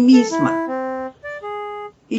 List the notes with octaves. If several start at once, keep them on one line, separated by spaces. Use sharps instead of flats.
A4
E4
C4
D5
G#4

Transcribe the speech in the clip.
misma. Y